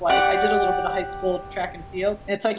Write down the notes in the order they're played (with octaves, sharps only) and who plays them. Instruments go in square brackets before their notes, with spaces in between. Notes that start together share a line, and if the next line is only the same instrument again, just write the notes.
[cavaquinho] G4 D5 F#5 G5